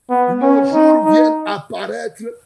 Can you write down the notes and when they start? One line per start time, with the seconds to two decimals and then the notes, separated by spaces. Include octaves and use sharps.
0.10 B3
0.42 C#4
0.73 D#4
1.05 D#4